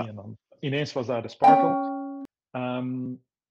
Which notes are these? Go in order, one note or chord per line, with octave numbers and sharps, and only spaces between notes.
C#4 G5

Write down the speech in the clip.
niet. En dan ineens was daar de sparkle. Um,